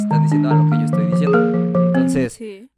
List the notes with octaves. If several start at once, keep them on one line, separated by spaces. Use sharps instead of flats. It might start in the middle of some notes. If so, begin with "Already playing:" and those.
Already playing: G#3
D#3
D4
D#3
A#3
F3
F3
G#4
A#3 A#4
F3
F3
C4